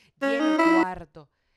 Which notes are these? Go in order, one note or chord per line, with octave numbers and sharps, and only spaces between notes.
C#4
D#4
E4